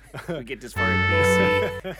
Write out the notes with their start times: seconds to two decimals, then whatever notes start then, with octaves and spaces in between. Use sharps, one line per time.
0.76 F#2 A4
1.12 B4